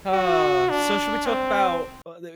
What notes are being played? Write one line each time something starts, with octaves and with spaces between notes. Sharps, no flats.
F#4
D4
C4